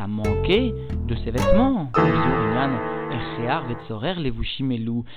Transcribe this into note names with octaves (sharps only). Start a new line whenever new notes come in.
F1 A4
C2
D#1 F4
G2 A4 C#5
D#2 E3 A4 D#6 E6